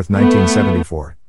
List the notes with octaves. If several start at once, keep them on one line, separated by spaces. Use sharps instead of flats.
A3 B3